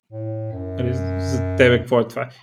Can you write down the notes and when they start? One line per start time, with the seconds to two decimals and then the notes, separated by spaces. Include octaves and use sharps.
0.12 A2
0.53 F#2